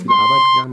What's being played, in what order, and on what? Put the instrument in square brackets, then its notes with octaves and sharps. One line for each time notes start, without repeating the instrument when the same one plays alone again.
[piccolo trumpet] C6